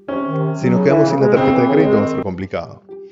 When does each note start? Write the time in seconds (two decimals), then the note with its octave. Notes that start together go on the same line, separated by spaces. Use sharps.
0.08 C3 C#4
0.24 D#3
0.40 C3
0.57 F#3
0.73 C#3
0.88 E3
1.05 C#3
1.20 G#3
1.35 C#3 C4
1.52 E3
1.68 C#3
1.83 G#3
2.00 D#3